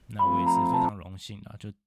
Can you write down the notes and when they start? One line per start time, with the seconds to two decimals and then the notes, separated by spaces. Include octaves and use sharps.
0.19 F3 A3 C4 F4 B5
0.47 A#5
0.73 A5